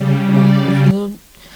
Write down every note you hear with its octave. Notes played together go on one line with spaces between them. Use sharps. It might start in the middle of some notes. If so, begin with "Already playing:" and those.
Already playing: C#3 G3
D5